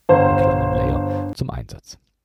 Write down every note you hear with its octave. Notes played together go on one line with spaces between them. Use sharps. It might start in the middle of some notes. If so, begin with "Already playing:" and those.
G1 C5